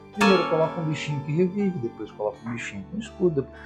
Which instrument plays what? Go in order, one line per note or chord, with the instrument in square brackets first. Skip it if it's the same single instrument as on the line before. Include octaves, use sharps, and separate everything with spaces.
[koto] A#3 C#4 A4 C#5 G#5 A5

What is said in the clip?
Primeiro coloca um bichinho que revive, depois coloca um bichinho com escudo.